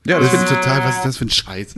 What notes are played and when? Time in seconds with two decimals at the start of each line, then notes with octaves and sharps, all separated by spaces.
0.11 F#3 B3 C6 C#6
0.47 A#5